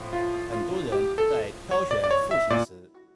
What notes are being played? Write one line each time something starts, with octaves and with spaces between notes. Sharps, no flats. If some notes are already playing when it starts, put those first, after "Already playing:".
Already playing: A2 F3
F4
F4
G4
A4
C#5
D5
D5
C#5
E5
A#2 D5